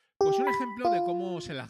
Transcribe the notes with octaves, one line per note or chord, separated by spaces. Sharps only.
G4
B5
F4